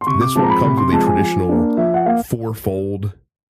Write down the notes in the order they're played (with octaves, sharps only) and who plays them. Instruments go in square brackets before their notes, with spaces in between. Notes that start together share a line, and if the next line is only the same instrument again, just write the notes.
[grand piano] C6
C3 C#6
D6
F3 G#3 C4 A5
A#5
B5
C3 B5
C6
F3 G#3 C4 A5
G#5
F3
A#3 D4
F3 E5
F#5
A#3 F5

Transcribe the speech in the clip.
This one comes with a traditional four fold